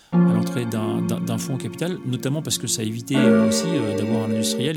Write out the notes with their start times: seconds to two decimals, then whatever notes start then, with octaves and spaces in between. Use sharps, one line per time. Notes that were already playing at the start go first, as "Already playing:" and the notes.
0.13 F3 A#3 C#4 F4
3.14 A3 D4 G4 A#4 C#5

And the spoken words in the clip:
à l'entrée d'un fonds en capital, notamment parce que ça évitait aussi d'avoir un industriel